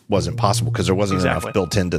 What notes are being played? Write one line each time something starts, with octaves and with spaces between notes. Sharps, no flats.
A#2
D#6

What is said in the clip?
wasn't possible because there wasn't Exactly. enough built into